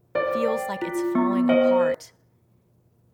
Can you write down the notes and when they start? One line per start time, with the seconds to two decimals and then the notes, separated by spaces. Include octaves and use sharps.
0.15 C5 D5
0.48 G5
0.82 F4
1.15 B3
1.49 C5 D#5